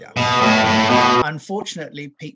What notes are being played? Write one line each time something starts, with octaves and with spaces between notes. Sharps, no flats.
B2
A2
A2
B2